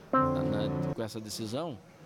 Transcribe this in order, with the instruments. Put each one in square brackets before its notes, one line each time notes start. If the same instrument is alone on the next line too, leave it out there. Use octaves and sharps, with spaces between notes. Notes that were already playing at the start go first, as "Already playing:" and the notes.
[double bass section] F2 D3 F#3 [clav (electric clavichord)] C4